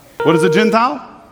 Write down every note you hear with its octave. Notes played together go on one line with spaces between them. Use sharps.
A#4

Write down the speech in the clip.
What is a Gentile?